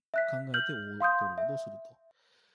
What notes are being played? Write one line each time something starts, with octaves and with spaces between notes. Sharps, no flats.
E5 F#6 B6
F6 G6 F#7
F5 C6 D#6 G6
E5